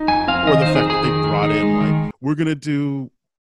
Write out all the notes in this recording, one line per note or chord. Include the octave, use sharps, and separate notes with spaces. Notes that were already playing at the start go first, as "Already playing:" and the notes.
Already playing: D#4
F2 G#5
C4 F5
D#3 D#5
D#4 C5
G#4
F2 G#4
D#3
D#3
D#4
G#3
D#3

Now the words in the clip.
or the fact that they brought in like we're gonna do